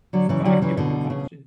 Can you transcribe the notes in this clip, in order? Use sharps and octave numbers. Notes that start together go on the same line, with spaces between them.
D3 F#3
C#3 E3
D3 F#3
C#3 E3
B2 D3
C#3